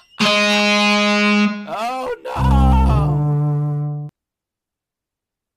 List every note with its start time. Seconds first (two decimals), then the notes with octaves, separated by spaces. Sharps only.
0.21 G#3 D#5
2.38 C2
2.93 D3